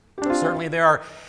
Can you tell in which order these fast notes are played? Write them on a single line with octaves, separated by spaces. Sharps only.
G4 D4 C4 F4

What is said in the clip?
Certainly, there are,